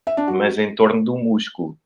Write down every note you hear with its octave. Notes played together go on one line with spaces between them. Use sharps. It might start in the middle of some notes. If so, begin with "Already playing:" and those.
E5
D4
F#4